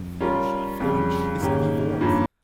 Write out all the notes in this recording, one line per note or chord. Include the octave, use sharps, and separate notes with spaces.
G3 C#4 F4 A#4
F2 C#3 G3
G#2 D#3 A#3 C#4 G4
G2 F3 A#3 C#4